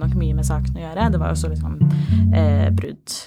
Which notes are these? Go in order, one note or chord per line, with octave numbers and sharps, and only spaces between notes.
C2
D#2 F3
D3 F3
F#2 A3